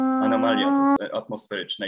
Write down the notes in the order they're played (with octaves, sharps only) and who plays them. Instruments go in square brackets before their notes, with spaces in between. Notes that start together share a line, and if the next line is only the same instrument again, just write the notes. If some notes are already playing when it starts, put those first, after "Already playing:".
Already playing: [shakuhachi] C4
C#4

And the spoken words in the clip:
anomalie atmosferyczne.